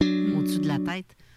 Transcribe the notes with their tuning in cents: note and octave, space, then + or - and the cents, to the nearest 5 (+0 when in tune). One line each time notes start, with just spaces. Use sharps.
F#3 +0 D4 +0